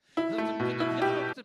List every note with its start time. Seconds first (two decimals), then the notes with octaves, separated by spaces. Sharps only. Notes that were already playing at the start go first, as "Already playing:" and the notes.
0.17 E4
0.38 A3
0.60 B2
0.80 E4
1.02 G4